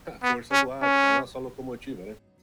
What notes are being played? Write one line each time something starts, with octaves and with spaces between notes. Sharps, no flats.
B3
C#4
C#4